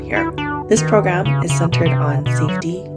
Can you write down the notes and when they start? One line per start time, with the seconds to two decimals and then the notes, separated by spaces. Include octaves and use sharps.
0.16 E4
0.38 D4
0.77 D#3
1.25 C#3
1.50 C#3
1.72 B2
1.86 C3
2.26 B2
2.49 F#3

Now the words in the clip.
here. This program is centered on safety,